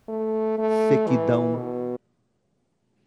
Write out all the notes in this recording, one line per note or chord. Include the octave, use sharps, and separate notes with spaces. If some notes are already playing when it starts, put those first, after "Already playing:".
A3
A3
E3
B2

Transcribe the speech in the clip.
sequidão.